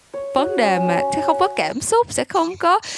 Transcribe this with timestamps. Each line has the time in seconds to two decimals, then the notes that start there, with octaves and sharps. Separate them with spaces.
0.14 C#5
0.38 F#4
0.62 C#4
0.86 C#4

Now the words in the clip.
vấn đề mà sẽ không có cảm xúc sẽ không có